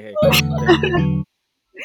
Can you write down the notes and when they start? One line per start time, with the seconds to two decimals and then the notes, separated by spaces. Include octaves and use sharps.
0.22 E2 D3 A3 F#5
0.58 B5
0.94 E2 D3 F#3